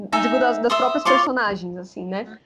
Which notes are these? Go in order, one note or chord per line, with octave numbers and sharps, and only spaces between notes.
D#4 E5 G#5 A#5
E5 C6 D#6
F4 C#5 C6 D6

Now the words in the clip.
digo das, das próprias personagens assim né?